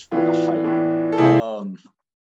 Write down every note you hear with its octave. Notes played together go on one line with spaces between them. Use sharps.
A2 E3 B3 D4 F4
A2 E3 B3 D4
A4
C3 G#3 C4 E4 G#4